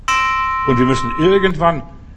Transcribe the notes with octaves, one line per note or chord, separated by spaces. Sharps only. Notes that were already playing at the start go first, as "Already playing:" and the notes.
C6 E6 A#6 D7 E7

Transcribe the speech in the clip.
Und wir müssen irgendwann